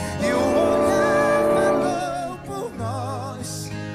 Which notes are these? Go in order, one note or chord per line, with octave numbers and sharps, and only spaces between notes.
F#2 A2 D5